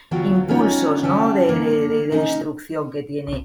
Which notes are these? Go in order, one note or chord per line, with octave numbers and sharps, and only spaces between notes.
D2 F#3 B3 F4 F#4 G5
B3 C#4 D#4 F4 C#5 G5
D3 C#4 F5 G5 A5
A#3
C#4 D#4 D#5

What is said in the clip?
impulsos ¿no? de, destrucción que tiene.